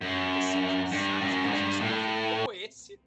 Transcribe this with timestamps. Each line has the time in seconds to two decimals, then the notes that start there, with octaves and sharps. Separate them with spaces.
0.01 F#2
0.92 G2
1.21 F#2
1.45 G#2
1.51 G2
1.81 A2